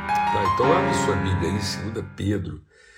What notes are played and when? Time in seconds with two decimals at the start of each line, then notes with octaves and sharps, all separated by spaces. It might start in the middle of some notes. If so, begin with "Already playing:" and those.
Already playing: E2 G3
0.09 G#5
0.27 A#5
0.45 C6
0.62 F2 C#3 G3 C#4 A#5
0.87 A#5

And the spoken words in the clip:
Tá? Então abre sua Bíblia aí, 2 Pedro,